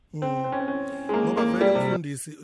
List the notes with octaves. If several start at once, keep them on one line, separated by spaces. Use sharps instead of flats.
C4
C4
C#4
C4
C#4
G#3
A#3
A#3
G3
C3